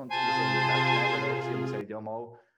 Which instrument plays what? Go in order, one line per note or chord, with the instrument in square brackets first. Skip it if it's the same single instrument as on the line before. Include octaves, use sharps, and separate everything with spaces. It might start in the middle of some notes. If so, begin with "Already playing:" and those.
[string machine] C3 F4 G#4 [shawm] C5 [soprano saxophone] G#5 [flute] A5